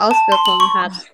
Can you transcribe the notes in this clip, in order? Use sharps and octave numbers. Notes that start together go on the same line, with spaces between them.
A5
C6
F#7
C#6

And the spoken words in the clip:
Auswirkungen hat.